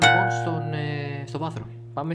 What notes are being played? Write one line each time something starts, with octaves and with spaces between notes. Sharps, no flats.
A#2 F#5